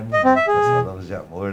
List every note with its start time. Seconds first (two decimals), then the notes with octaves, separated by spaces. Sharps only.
0.13 D#5
0.24 C4
0.36 E5
0.47 G#4